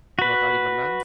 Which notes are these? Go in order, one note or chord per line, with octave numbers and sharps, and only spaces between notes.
F#4 B4